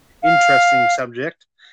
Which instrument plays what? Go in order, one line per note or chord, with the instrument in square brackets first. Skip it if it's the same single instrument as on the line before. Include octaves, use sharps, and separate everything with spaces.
[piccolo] F5